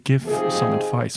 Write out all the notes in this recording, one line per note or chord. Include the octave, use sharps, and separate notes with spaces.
C3 F3 C4 D#4 G#4